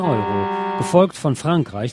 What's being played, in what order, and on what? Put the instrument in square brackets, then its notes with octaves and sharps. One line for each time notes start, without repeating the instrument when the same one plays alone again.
[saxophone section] F#3 G3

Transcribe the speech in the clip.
Euro, gefolgt von Frankreich